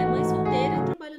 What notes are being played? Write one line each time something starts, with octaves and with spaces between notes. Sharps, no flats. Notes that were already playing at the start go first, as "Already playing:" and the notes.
Already playing: A1 G#2 D#3 A3 F#4
A1 G#2 D#3 A3
G#4
C#3 F#3 A3